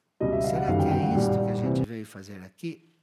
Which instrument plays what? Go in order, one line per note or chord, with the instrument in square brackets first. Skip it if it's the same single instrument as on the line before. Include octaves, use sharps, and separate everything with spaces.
[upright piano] C#2 B2 G3 D#5
E5
F5
F#5
G1 F#2 D#3 G3 F5
G5
G5
F#5
A#1 A#2 G3
C3 E3